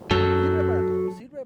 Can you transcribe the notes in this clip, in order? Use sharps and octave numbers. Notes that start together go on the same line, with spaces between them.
F#2 F#3 A4